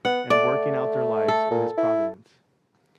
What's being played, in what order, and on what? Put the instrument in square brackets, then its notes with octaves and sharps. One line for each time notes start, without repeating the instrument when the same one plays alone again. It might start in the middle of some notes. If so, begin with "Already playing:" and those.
[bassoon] B3 [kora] F#5
[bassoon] A3 [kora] D5
[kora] A4
[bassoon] A#2
E4